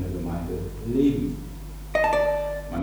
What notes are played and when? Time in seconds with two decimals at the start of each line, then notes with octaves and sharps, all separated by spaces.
1.95 D#5
2.04 A5
2.13 D5